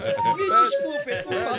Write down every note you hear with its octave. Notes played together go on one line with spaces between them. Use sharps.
C#5
A#5
D#6
E6
C#5
D5
C#5
F#4